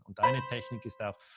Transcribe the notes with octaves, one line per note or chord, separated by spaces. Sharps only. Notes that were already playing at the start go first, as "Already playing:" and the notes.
C5 B5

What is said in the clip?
Und eine Technik ist auch,